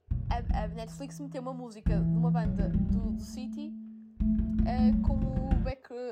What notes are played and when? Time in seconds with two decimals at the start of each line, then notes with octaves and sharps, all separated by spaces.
0.11 C#3
0.30 D3
0.49 E3
1.86 E3
2.45 F#3
2.59 E3
2.74 G3
2.89 G3
3.03 A3
4.20 A3
4.38 A3
4.58 B3
4.78 A3
4.92 F#3
5.07 D3
5.22 C#3
5.36 D3
5.51 D3